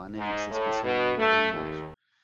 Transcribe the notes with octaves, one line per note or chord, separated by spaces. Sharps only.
G#2
A2
B2
A3
D#2